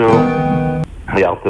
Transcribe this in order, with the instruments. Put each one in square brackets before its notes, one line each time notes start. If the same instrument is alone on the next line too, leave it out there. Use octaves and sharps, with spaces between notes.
[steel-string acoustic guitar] D#3 B3 G5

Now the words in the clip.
uh, iată,